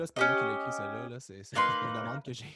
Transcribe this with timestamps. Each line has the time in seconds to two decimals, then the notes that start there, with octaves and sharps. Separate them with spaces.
0.16 C#4 G4 D#5
1.55 A#3 D#4 B4 C6